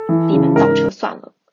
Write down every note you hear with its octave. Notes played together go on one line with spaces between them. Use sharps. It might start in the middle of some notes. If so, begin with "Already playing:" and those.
Already playing: A4
E3
C#3
G#2 A#4